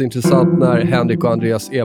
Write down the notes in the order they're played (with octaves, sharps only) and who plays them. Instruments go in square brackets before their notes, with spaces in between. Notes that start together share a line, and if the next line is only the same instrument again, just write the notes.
[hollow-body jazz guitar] F#2 E3 F3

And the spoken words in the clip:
intressant när Henrik och Andreas är